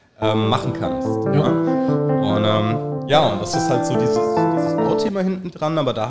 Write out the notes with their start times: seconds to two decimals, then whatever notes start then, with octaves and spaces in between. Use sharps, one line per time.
0.22 A2 A5
0.43 G3
0.63 E3
0.84 C4
1.05 A2
1.26 G3
1.46 E3
1.67 C4
1.88 D3
2.09 C4
2.30 F3
2.49 F4
2.70 D3
2.92 C4
3.13 F3
3.34 F4
3.53 E3 G5
3.74 D4
3.95 A3
4.16 F4
4.37 E3 A5
4.57 D4
4.78 A3 A#5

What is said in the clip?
ähm, machen kannst. Ja. Und ähm, ja, und das ist halt so dieses, dieses Bauthema hinten dran, aber da